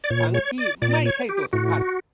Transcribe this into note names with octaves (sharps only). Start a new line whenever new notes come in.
D5
A#2 C#5
C#5
D5
A#2 D5
C#5
G4
A2 F#4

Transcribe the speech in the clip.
ทั้งที่ไม่ใช่ตัวสำคัญ